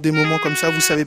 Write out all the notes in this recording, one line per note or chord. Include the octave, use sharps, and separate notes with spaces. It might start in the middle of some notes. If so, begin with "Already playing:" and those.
A#4
G#4
F#4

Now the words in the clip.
des moments comme ça, vous ne savez